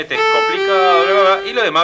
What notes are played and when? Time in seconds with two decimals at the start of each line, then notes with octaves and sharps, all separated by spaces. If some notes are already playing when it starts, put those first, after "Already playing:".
0.15 A4
0.57 G4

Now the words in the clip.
este es complicado, bla, bla, bla. Y lo demás,